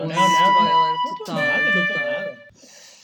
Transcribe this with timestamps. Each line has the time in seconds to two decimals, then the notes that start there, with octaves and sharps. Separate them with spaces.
0.16 B5
1.35 D5